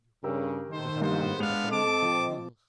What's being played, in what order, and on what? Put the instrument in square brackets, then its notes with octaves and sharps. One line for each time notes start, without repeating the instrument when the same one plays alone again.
[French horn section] G2 C#3 [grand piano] G4 A#4 E6
[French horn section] D#3 [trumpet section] A3 C5
[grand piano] G2 A#3 [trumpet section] B3 C5
[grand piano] G#3 F7 [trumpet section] B3 D4 F5
[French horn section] C4 A4 D#5 [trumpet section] A5 D6
[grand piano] F3